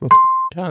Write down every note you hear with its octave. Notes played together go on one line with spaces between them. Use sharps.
C6